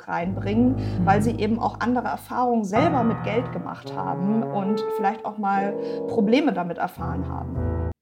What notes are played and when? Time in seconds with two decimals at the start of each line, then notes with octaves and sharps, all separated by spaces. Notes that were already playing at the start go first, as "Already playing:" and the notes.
0.23 G#1 A#2
2.75 E1 A#1 F#5 D#6
3.85 C#3
4.64 A4
5.53 A#2 E3 G#3 C#4 A#4 B4
6.98 E2 C3
7.55 A1 E2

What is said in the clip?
reinbringen, mhm. weil sie eben auch andere Erfahrungen selber mit Geld gemacht haben und vielleicht auch mal Probleme damit erfahren haben.